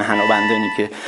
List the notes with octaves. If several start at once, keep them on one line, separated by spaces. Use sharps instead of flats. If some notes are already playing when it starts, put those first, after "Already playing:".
A5 B5